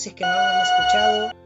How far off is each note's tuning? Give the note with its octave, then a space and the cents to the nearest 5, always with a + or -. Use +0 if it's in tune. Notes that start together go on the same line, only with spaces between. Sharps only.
F#5 -25